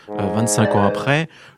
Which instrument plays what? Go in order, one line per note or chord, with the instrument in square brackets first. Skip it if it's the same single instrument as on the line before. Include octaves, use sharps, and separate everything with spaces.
[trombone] G#2
[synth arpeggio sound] C5
D5
B4
C5